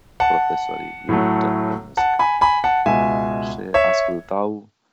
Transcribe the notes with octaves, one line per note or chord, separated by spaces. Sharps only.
F#5 A5
A2 F#3 A3
F#5 A5
G#5 B5
G#5 B5
F#5 A5
C#2 B2 G#3 E5 G#5
C#5 E5